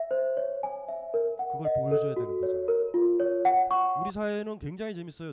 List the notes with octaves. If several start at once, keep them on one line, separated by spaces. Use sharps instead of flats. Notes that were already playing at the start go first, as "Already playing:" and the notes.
Already playing: E5
C5
C#5
G#5
E5
A#4
F#5
D#5
A4
F#4
C#5
A#4
F4
C#5
F#5
C#6